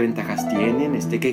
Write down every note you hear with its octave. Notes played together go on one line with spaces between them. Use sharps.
E3
E2
B3 F#5
E5
E2 D5
B4
E2 A4
E2
E3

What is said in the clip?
ventajas tienen, este, qué